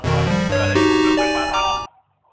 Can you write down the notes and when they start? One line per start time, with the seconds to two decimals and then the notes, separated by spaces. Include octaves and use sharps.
0.04 F2 B2 D#3
0.27 F3 G3
0.49 G2 C#5
0.75 D#4 F#4 G4
1.17 D5 G#5
1.54 A#5 D6